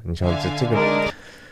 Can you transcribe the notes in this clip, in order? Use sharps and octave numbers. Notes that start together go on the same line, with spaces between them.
D3 E5 F5 G#5
G#3 D4 D#4 A#4 D5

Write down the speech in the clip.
你像这这个，